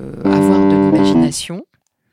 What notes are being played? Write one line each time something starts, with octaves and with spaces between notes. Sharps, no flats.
G2
G#2
G2
E2